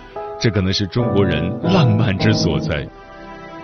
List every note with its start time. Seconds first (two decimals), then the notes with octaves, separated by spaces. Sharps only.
0.16 G#4 E5
0.99 A2 C3 B3 D5
1.63 G#2 B2 E3 E4 F5 F#5
2.19 F#2 A2 D#3 E3 C4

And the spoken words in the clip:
这可能是中国人浪漫之所在。